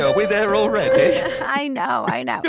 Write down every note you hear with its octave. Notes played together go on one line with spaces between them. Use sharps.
D5
C#5
C5
C#5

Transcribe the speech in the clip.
Are we there already? I know, I know.